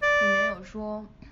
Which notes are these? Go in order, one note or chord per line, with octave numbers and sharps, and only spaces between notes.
D5